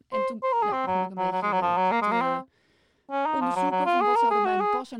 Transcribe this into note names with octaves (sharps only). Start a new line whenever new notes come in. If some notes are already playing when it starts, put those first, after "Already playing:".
C5
C5
A#4
G#4
C4
F#3
F#3
F#3
G#3
F#3
F3
F#3
A#3
G#3
A#3
C4
C#4
D#4
F3
F#3
F#3
F4
G#4
A#4
G#4
F#4
G#4